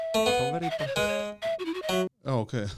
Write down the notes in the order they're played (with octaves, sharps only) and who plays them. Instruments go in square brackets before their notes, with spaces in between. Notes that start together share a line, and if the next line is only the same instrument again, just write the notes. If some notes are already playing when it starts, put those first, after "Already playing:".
Already playing: [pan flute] E5
[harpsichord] A3
[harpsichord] B3 [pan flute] F#5
[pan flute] F#5
E5
D#5
C#5
[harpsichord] G#3 [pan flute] B4
[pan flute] C#5
E5
F#4
E4
F#4
D#5
[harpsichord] F#3 [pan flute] E5